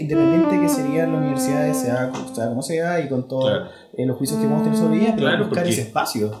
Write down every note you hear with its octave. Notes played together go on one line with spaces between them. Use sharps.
E4
D4
C4
A3